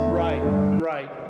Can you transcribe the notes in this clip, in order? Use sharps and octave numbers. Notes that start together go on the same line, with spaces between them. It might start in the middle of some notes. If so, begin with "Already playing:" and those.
Already playing: E2 D3 A3 E5
G2 D3 A3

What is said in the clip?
Right, right.